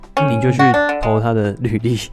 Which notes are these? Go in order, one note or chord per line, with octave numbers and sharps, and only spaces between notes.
C#4
F#4
D4
D3
G#3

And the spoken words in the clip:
嗯。你就，去投他的履历，